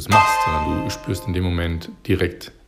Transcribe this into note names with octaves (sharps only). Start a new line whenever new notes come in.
C5 D#5 A5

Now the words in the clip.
es machst, sondern du spürst in dem Moment direkt